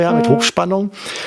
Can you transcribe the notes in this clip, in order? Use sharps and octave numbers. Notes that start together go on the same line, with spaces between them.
A#3